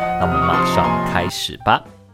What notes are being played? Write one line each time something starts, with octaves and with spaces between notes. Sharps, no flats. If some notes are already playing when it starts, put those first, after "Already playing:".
Already playing: F3 D#5 F#5
C3 F6
D#6
C#6 F6
F3 C6 D#6
A#5
A#3 G#5 C6